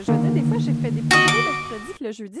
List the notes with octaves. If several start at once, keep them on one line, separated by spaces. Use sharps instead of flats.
D3 D#3 A#3
F#4 D#5
D6